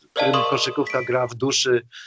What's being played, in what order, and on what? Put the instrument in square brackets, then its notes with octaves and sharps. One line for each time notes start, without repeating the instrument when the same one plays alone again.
[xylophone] A#4 C5 D5 D#5 F5 A5
G#4 A#4 C6 C#6 D#6
B6 D7